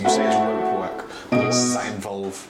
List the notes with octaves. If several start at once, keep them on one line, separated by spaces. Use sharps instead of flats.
A3 C4 E4 F#4
B2 D#5 D7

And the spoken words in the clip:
You say it's rope work, but what does that involve